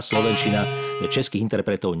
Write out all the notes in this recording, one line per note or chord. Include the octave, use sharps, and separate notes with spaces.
G#4 F5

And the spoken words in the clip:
slovenčina e, českých interpretov